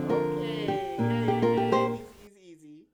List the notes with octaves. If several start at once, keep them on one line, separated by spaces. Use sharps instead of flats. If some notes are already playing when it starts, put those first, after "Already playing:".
Already playing: D3 F3 C4
F4 A#4
G4
A#2 A#3 D4
G4
F4 A#4
G4
G4 C5